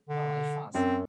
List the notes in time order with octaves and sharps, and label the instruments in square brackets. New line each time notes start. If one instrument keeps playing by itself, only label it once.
[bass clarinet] D3
[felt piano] F#2 [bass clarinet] C4